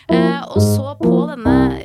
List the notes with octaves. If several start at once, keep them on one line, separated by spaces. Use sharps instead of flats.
F3 A#3 E4
G#2
F3 A#3 E4
C2